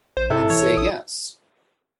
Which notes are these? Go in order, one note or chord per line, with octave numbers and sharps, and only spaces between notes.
A#1 C5
G#2 C3 E4 A4
E3 C#5
A#1 D#6